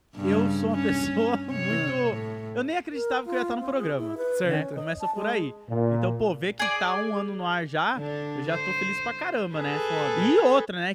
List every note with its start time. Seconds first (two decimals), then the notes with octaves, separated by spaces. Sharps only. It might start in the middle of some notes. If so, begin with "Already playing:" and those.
0.16 G2 C#3
0.72 C#4
1.48 C3 C#5
2.09 A2
2.92 A#4
3.26 F4
3.60 C4
3.77 G#4
3.98 E4
4.17 B4
4.49 C#4
4.75 D#5
5.00 A5
5.15 G#3
5.69 A#2
6.59 G#4 D5
7.96 D3 D4
8.50 C5
9.54 G#4 A4 B4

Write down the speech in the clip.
eu sou uma pessoa muito. Eu nem acreditava que eu ia estar no programa. Ah. Certo. né? Começa por aí. Então, pô, ver que tá um ano no ar já, eu já tô feliz pra caramba, né? Foda. E outra, né?